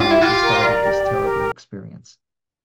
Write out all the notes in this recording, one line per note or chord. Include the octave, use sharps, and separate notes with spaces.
F4 G4
E4
F4 G4
A#4
D5
G4
G4
A#4